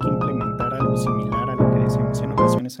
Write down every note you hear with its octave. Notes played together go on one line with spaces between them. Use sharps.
C2 A#2 F3 G#3 E6
D#6
E6
E6
C2 A#2 F3 G#3 D#6
D6
C#6
C2 A#2 F3 G#3
A#2 F3 G#3 C6